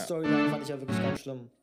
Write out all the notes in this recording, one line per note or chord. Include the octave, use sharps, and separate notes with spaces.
D3 A3 D4 A4
A2 F#3 C#4